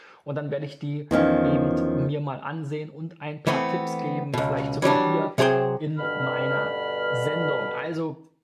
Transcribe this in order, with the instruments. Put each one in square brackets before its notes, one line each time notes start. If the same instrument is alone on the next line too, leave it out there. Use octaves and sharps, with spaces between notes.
[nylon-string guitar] E2 D#3 F3 C#4
[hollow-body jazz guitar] E3 A3 B3 C4
C#2 B2
E3 F#3 G3 D4
C3 F#3 G#4 C5 G5
[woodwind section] G2 B2 D3 B5 F6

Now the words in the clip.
und dann werde ich die eben mir mal ansehen und ein paar Tipps geben, vielleicht sogar hier in meiner Sendung. Also